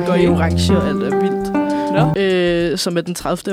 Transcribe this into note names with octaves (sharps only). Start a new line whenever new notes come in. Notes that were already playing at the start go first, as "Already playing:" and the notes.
Already playing: F3
F2
G3
G4
D4
D#3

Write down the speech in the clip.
de går i orange og alt er vildt. Nå, Øh, som er den 30.